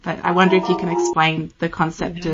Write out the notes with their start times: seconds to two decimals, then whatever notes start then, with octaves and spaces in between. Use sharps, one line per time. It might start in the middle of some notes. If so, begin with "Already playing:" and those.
0.24 F#4 C5 G#5 E6
0.46 E4 C5 D5 E5 A#5 B5
0.63 E4 G4 G#4 F5 F#5 D6
0.90 F4 G#5 A#5 C6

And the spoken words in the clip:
But I wonder if you can explain the concept yeah.